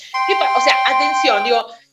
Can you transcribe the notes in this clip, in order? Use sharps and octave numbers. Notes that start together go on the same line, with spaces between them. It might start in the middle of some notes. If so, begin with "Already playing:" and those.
G5 C6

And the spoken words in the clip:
¿Qué pa- o sea, atención, digo,